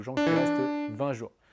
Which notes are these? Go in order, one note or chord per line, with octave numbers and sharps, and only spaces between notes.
D4
E3
D4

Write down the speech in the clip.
gens qui restent 20 jours.